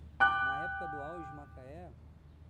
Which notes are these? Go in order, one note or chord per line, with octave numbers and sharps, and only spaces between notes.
G5 D6 F#6